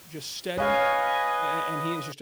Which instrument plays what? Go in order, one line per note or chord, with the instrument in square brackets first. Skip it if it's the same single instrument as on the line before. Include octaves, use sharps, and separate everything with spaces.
[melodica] B4 D#5 [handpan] C#5 F5 [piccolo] G#5